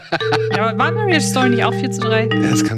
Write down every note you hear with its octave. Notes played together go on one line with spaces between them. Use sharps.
A#2 A4
G3
A#2
G3
A#2 G4
G3
A#2 A4
G3 D#4
D#4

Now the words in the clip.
aber war Marriage Story nicht auch 4 zu 3? Ja, das kann